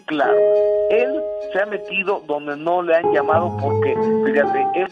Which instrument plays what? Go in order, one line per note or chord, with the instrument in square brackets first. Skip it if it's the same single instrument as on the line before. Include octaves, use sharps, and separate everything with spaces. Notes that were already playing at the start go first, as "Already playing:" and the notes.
[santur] G#4 D#5
[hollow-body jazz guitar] G#4
G#2
A4
A3
G4